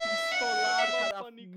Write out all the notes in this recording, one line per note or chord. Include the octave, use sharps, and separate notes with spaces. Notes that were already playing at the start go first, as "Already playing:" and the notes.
Already playing: E5
F#5
E5